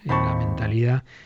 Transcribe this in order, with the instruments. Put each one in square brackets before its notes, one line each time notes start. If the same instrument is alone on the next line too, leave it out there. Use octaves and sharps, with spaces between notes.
[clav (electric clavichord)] D#2 C4 A5 [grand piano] B5 C#6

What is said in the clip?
En la mentalidad